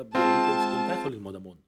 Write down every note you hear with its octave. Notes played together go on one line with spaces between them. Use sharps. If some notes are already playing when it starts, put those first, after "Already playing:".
G#3 C4 F4 G#4 A5